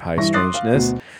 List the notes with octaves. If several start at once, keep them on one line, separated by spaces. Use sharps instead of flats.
G2 E3 E5 C#6 A#6
C6 D6 D#6 F#6 A6 C7
F5
D2 B2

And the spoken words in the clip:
high strangeness.